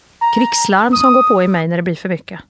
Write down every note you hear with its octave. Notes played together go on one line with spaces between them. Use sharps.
A#5
D#6